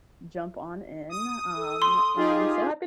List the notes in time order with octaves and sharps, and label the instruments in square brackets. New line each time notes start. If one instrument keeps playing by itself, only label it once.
[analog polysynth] D#6
[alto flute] A4
[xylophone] C6
[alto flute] D#4 [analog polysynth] F4 G4 G#4